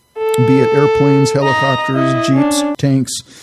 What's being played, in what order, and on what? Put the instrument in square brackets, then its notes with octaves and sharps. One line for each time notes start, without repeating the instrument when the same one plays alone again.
[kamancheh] A4
D#5 A#5
E4 D#5
C#4 D4